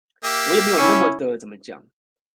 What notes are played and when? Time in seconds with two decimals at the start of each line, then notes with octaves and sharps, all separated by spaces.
0.24 A#3 G4 E5
0.78 C#4 E4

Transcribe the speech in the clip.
我也没有那么的怎么讲。